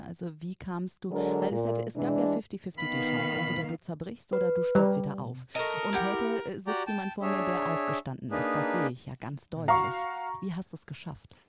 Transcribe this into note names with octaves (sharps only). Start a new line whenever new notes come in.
D3 F#3 G#3 D4 A#4
A#2
E3 G#3 D4
D#3 B3 F5 B5
B4
G3
A3 A#4 D#5
E4 G4 F#5
F#4 G4 D5 G5 A#5
G5 A5
D4 G#4 C#5 E5
A#3 D4 D#4 G#4 B4
F#4 F5 A#5 C#6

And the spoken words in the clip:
Also wie kamst du, weil es, hätte, es gab mhm. ja 50-50 die Chance, entweder ja. du zerbrichst oder du stehst wieder auf. Mhm. Und heute äh, sitzt jemand vor mir, der aufgestanden ist. Das sehe ich ja ganz deutlich. Ja. Wie hast du es geschafft?